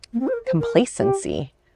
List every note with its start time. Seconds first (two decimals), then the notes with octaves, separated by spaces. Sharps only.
0.13 A#3
0.20 C4
0.27 C5
0.33 A#4
0.46 C5
0.60 A#4
1.00 G4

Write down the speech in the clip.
complacency